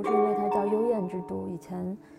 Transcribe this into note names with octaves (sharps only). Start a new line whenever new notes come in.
G4 G#4 F#5
A#5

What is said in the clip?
是因为它叫幽燕之都，以前